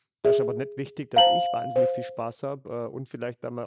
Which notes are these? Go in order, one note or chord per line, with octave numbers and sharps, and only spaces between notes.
G#4 E5
C5 F5 A5 A#5 F#7
C5